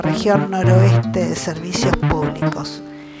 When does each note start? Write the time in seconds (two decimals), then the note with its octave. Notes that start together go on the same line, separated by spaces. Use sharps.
0.05 D#3
0.35 D3
0.64 A#2
1.82 C3
2.02 D3
2.22 D3
2.42 D#3